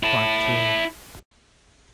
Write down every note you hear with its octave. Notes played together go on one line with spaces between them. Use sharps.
E4 A5